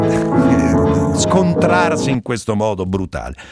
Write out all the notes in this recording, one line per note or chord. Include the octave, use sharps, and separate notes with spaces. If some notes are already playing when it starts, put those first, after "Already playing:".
Already playing: A2 E3 G#3
E2 C3 E3 A3 C#4
F#2 D3 F3 A3 C#4
G#2 F3 G#3
G#2 D#3 F#3 A#3 D4
C3 F3 G#3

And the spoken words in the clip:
scontrarsi in questo modo brutale.